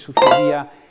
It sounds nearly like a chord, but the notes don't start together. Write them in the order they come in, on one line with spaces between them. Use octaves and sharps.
A#5 C5 B5 F5